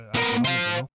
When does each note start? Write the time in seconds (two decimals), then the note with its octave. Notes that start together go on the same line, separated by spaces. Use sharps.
0.14 B3 A#4
0.45 C5 F5